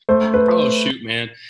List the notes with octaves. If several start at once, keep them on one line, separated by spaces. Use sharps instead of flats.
A3 C5
B4